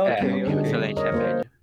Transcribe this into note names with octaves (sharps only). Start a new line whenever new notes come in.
G3 B3 C#4
D3 D4 D#4 F#4 G#4
A#4 C#5 D#5
F3 A#3 C5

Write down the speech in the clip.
Ah, é, ok, ok, o ok. excelente é média.